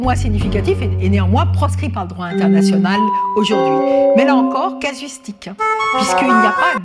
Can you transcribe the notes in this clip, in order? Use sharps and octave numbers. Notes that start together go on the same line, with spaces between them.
F#1
F#2
G3 G4
B5
C#4 G4 C5 G5
C#5
C4 F5
A4
C#6
C4
F#3
F#4
C5